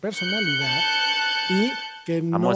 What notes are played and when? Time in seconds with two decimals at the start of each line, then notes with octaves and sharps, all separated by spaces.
0.15 F#6 G6 C#7
0.62 A5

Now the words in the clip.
personalidad y que no